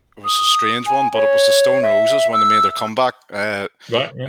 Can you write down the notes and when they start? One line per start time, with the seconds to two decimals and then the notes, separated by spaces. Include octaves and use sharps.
0.25 D#6
0.87 G#5
1.14 C#5
1.83 E5
2.33 E6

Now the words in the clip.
it was a strange one, but it was the Stone Roses when they made their comeback uh, right, yeah.